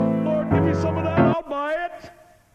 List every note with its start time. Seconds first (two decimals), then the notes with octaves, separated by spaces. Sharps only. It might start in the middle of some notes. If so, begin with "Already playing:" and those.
Already playing: A2 E3 A3 C4
0.51 F#2 C#3 E3
1.17 C3 F3 A3 C#4 F4